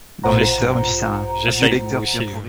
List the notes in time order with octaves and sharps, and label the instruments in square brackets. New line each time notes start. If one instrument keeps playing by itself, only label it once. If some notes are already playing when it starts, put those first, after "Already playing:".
[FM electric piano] A#1 B2 F4 C5 F#5 A#5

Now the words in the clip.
dans le lecteur, même si c'est un, lecteur aussi, bien pourri.